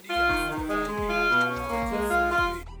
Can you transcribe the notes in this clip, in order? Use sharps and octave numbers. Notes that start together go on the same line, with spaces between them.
F4
D#3
D#3
G#3
G#3
F4
B2
C#4
A#3
G#3
F4
F4